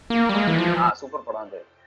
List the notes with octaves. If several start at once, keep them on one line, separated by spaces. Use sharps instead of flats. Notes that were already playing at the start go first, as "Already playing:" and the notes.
A#3
G3
G#3
E3
F3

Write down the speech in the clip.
ஆ சூப்பர் படம் அது.